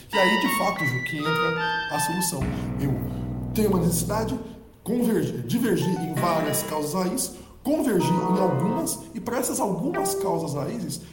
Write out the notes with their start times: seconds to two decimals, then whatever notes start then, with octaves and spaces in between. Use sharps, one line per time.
0.13 A#5 B5
0.49 C#6
0.79 B6
1.21 A#4 D#6
1.57 A5 G6
1.91 A5
2.41 B1 G#2 C#3
5.82 A5
5.96 F#5
6.17 G3 A#3 E4 A#6
6.47 D#5
6.71 A#5
8.00 D#4 B4
8.17 F#3 A3 D#4 F#5
8.35 B4 C5 D5 F5
8.48 C5 D#5 B5
8.62 D#4 F5
9.94 G4